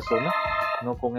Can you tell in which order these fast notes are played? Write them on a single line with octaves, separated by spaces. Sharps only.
C6 D#5 E5 A#5 A5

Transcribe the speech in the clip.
zona, no con